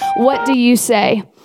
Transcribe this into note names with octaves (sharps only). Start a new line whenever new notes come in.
G5
A#4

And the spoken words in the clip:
What do you say?